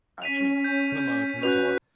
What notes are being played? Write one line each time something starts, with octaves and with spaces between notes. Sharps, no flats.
C#4 B6 D#7 F7
G6
F#4 B4 F#6 F7